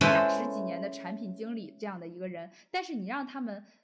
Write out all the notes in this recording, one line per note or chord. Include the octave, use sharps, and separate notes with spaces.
G#3 C#4 E4 A4 B4 C5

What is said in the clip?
大十几年的产品经理这样的一个人，但是你让他们